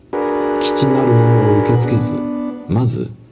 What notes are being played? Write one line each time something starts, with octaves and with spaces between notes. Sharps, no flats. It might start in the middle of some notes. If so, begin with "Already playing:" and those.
D4 F#4 G#4 A#4 B4
B3 D4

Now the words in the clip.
基地なるものを受け付けず、まず、